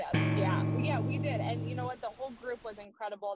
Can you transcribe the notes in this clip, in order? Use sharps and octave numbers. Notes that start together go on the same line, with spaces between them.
A2 D#3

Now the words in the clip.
Yeah, yeah, well, yeah, we did, and you know what? The whole group was incredible.